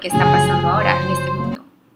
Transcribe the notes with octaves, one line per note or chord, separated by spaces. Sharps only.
F#1 F#2 D3 F3 A3 G#4
C5
F#3 A#3